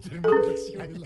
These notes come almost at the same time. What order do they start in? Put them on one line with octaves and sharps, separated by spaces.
A4 G#4 C#4 B4